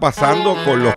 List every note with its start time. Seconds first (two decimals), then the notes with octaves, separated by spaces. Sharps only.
0.17 G#3
0.32 F4
0.54 E3
0.66 B3
0.80 B2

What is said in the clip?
pasando con los